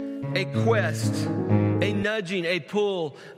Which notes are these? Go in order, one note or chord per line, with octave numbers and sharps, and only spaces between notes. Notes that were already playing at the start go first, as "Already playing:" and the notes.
Already playing: A3 C#4
C#3
A2
G#2 C#3
D#3
E3
F#3
G#2 G#3
A3